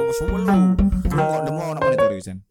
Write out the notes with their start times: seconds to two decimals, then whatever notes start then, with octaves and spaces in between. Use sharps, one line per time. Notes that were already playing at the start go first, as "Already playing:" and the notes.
Already playing: A#4
0.28 F#3
0.48 G3
0.53 F#3
0.78 G3
0.92 F#3
1.05 F3
1.11 D3
1.18 D#3
1.82 C5
1.98 C#5